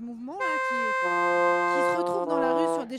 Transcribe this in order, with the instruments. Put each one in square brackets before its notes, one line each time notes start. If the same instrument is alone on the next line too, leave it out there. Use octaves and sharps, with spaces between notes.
[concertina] C5
[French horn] F3
E3